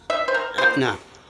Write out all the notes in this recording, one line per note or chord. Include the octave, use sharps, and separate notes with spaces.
E5
C5
A#4
F3 A#3 C5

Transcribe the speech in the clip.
نعم.